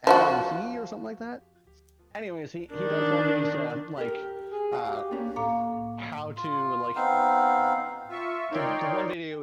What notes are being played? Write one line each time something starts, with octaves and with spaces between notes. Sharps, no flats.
F3 E4 F#4
D#3 D4
G4 A#4
G#4
F#4 F5
G4
A#3 C#4 D4
A2 A#3 A4 F5 A#5 D6
F4
B3 C4 D#4 F5
F4 E5 C#6
D#4 A#4 C#5 D5 G5 C6